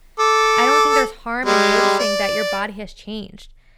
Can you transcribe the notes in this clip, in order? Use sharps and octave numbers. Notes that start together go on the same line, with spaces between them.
A4 D6
G3 G#3 G4
D5